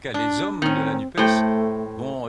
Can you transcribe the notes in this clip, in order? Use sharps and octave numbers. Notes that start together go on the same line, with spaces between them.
D4
D#3 C4 C#4
A2 A3 C5 G5